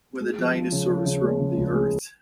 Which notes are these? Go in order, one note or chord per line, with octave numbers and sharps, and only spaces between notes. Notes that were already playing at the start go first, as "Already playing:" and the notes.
G#3
F3
F3
C#3
F3
C#3
G#3
C#3
C#2
G#3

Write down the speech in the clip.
when the dinosaurs roamed the earth.